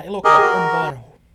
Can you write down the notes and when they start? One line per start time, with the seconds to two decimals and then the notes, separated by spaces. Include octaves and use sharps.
0.25 G4 G#4 A#4 D#5
0.42 F#4 A#4